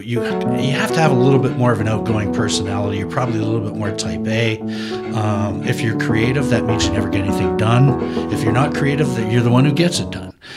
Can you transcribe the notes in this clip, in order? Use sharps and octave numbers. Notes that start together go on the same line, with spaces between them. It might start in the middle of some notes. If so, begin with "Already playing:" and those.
A3
F#3
B2
B2
B3
F#4
F#3
F#4
D3
D3
D3
E2
F#3
E2
B3
E2
A4
B3
A4
E3
A4
E3
D4
E3
A2
A3
A2
A2
A4
A4
A2
A2
F#4
A2
A2
A2
D3
F#3
D3
D3
E2
E2
B3
E2
E2
D4
E2
D4
F#3
F#4
F#3
F#4
E2
E2
E2
D3
E2
B3
E2
B3
F#3
F#3
B3
F#3
D3
D4
F#2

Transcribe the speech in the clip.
You you have to have a little bit more of an outgoing personality. You're probably a little bit more type A. Um, if you're creative, that means you never get anything done. If you're not creative, that you're the one who gets it done.